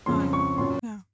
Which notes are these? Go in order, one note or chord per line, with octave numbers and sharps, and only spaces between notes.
F2 C#3 F3 C6
C#6
A#2 F#3 C#4 F4 C6